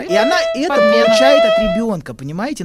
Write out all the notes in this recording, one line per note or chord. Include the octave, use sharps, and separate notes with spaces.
E5
D5
E5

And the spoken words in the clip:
любит. И она это подмена. получает от ребенка, понимаете?